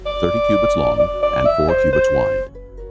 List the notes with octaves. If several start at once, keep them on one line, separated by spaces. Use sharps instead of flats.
D5
D5
D5
E5
C5
C5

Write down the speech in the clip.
30 cubits long and 4 cubits wide.